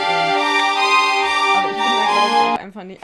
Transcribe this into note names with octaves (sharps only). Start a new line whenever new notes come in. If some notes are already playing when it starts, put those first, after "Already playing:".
Already playing: D4 G4 D5 F5
A#5 D6
C6 D#6
A#5 D6
A#5 D6
A#3 D4 G#4 G#5 C6